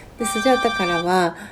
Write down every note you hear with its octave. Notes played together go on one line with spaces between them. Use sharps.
G5 D6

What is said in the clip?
で、スジャータからは、